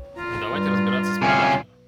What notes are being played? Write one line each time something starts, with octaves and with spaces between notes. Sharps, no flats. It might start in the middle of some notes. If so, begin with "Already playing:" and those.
F4 A#5
G2
D2 C3 C#4 F5 G#5 F6